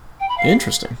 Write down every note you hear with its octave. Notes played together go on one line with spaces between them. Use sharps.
G5
B5
F5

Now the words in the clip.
Interesting.